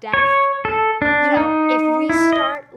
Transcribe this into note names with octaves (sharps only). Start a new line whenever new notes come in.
C#5
A4
D4
D#4
E4
D#5